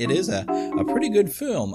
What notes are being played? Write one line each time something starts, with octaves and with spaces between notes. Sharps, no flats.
F#3 B3 E4 C#6
D4 F4 G4 E5 F#5
D4 D#4 F#4
C#4 G4 C#5 F5 A#5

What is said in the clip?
It is a, a pretty good film.